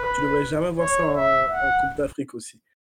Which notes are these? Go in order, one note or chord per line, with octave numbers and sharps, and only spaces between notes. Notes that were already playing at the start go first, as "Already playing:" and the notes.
Already playing: B4
C#5
E5
F#5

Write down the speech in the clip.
Tu devrais jamais voir ça en, Coupe d'Afrique aussi.